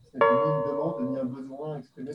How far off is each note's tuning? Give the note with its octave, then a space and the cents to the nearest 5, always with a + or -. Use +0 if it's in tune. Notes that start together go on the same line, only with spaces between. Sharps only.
A#4 -20 C#5 +35 C6 -15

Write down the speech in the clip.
Ni une demande ni un besoin exprimé.